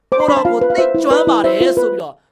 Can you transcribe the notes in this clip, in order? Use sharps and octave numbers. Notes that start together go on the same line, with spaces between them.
C5 D6
C6
D4 B5
A5
F4 F5
B4
F5
C5 E5
E4
B4 D5
E4
C5 E5
F4
B4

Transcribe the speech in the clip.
ကိုတော်ကိုသိကျွမ်းပါတယ်ဆိုပြီးတော့